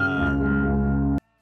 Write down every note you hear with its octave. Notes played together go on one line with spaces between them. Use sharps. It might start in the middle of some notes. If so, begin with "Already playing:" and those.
Already playing: C#3 F6
C#2
G#3
C#2
C#3